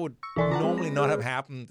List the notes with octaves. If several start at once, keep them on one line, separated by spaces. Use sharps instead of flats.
C#6 E6
B1 E3 E4 A4 D5 C6
F4 F#5 A5 A#5
G#3 C4 B4
A#6
G#4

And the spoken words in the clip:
would normally not have happened